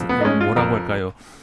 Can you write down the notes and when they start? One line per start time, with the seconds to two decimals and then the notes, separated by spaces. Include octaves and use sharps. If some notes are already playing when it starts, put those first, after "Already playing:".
Already playing: F2
0.09 B3
0.21 D#4
0.25 G#3 C#4
0.41 F4
0.57 F2 A#4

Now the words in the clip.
어, 뭐라고 할까요?